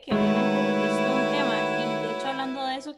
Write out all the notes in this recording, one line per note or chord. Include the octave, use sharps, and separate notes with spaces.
D#3 G#3 A3 E4 F#4 B4 C#5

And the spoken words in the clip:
que obviamente es todo un tema. Y de hecho, hablando de eso,